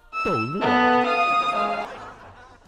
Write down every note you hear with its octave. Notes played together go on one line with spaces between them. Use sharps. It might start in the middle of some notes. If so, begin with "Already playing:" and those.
E6
B3 A4
F5 D#6
G#3 F5